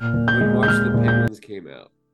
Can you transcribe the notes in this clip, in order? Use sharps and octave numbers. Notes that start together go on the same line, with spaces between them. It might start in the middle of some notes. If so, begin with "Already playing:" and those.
Already playing: A#2 F6
A#2
G6
G#3
G6
G#3 F6
A#2
G6